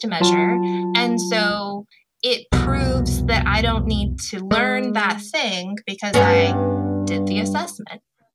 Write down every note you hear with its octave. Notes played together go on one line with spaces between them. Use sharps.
F#3 F4 A5
C2 F2 B2
G#3
G2 B3 C#4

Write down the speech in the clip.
to mm-hmm. measure. And so it proves that I don't need to learn that thing because I did the assessment.